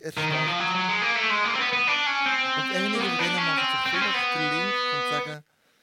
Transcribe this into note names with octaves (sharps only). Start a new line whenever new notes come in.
D#3
D#3
F3
F#3
F#3
G#3
A#3
A3
G#3
A#3
C4
B3
B3
D4
C#4
C4
A#3
B3
D4
C#4
C4
C4
C#4
C4
B3